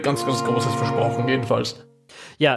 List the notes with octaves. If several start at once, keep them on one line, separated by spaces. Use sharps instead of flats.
C#3 A#3 F4 A#4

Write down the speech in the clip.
ganz, ganz Großes versprochen, jedenfalls. Ja,